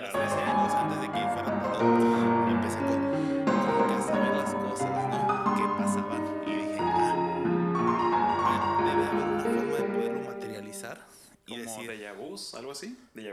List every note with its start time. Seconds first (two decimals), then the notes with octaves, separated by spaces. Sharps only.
0.14 G#1 C#5
0.31 C5
0.47 G2 G#5
0.65 G#5
0.81 D#3
1.13 G1 F5
1.47 C2 D#5
1.64 C5
1.80 A#2 A#4
1.97 A#4
2.14 G1
2.47 G1
2.80 C#4
3.13 D#3
3.47 C2 C5
3.68 A#4
3.79 C2 C5
4.08 D#5
4.13 G2 C#5
4.47 G2
4.79 C3 F5
4.96 G5
5.12 G3 G#5
5.29 D#6
5.46 G2 C6
5.79 G2
6.12 D#4
6.46 D#4
6.79 F2 A#5
6.87 G#5
6.96 A#5
7.12 C#3
7.45 F3
7.75 A#1 C#6
7.87 C6
7.99 A#5
8.12 G1 G#5
8.29 A#5
8.39 C#6
8.45 G1 C6
8.61 A#5
8.79 C#2
9.12 C#2
9.45 A#3
9.79 G3